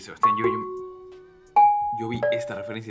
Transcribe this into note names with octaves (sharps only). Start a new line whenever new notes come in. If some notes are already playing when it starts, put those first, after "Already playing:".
C#6
F#4
G#5
D5